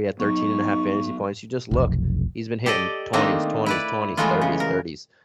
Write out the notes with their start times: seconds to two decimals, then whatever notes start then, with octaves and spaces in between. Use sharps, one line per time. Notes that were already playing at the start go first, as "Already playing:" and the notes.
0.20 F#3 B3 D#4 C#6
1.71 F1 B1
2.66 G4 A4 D5 D#5
3.13 D#3 A3 A#3 C4 D4 D#4
3.66 E4 B4 D5
4.17 E3 F#3 G#3 A3 B3 F4
4.41 C#3
4.60 A#4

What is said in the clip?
he had 13 and a half fantasy points, you just look, he's been hitting 20s, 20s, 20s, 30s, 30s,